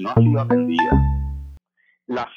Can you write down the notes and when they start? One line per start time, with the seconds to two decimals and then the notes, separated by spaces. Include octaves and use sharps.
0.17 A#2
0.50 B3
0.79 A5
0.92 C#2